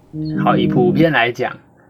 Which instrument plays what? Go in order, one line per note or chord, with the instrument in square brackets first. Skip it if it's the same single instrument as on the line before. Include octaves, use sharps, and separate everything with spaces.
[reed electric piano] D#2 [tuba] D#3
[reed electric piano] D3 G3 C4
D#2
D3 G3 C4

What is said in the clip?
好以普遍来讲，